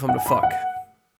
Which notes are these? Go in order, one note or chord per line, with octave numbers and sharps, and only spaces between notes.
F#5
G#5
B5
F5
F#5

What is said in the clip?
them to fuck.